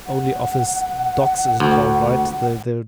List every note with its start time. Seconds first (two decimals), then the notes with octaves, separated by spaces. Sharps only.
0.06 F#5
1.60 D2